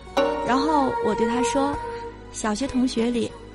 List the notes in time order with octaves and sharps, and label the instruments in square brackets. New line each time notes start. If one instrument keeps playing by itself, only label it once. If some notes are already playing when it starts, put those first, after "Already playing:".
[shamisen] C4 D4 C#5 [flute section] A#4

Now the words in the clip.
然后我对他说，小学同学里。